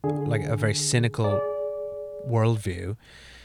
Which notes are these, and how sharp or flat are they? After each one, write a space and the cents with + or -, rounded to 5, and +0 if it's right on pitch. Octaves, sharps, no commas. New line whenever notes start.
D3 +0 G#4 +0
G#4 +10 D5 -20